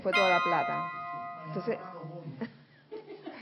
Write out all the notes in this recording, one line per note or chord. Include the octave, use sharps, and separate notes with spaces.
F5 C6 D#6 B6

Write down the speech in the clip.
fue toda la plata. Entonces,